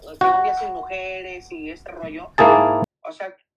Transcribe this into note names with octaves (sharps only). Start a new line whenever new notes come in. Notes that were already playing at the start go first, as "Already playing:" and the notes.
F#4
G#2 A#3 E4 G#4 A5